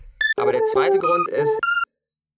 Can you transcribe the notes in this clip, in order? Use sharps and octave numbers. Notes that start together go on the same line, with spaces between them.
A6
G#4
A4
G4
D#6
A4
F6